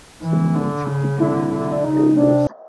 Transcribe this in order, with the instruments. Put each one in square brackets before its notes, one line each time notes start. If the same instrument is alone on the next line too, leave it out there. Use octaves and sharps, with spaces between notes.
[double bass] E3
D3
C#3
[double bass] D3 [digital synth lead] E4
[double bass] D3
[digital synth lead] D4
[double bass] C#3 [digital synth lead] D#4
[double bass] C3 [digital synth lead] D4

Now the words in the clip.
sem nenhum tipo de regras,